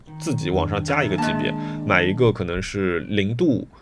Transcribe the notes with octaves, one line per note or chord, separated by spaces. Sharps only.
D#3
F2 D4
F#2
G#3 A#3 A5